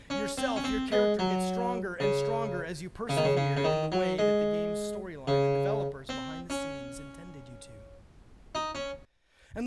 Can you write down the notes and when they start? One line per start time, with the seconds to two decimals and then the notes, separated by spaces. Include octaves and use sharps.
0.10 C#4
0.38 C4
0.56 C#4
0.64 C4
0.92 G#3
1.19 F#3
2.00 C#3
3.09 C#3
3.17 D#3
3.24 C#3
3.37 C#3
3.57 C#3
3.64 D#3
3.92 F#3
4.18 G#3
5.27 C#3
6.09 C4
6.50 C#4
8.55 D#4
8.75 C#4